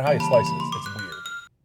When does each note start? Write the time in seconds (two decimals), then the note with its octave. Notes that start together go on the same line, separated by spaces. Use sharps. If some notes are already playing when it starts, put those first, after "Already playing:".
0.07 C#3 E3 G3 A#3 A5
0.20 B5
0.33 B5
0.46 B5
0.60 C6
0.72 D6
0.86 F#6
0.99 F#6
1.12 F6
1.26 F6